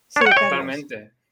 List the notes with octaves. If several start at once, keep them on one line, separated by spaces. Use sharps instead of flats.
D4
C#5
F#5
G5
C#5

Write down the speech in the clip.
Sí, Carlos. Totalmente.